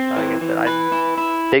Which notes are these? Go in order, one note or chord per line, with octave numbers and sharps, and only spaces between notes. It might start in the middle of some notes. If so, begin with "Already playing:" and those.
Already playing: C4
E3
E3
B4
E4
E4